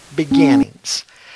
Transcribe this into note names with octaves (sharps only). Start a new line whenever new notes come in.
C#4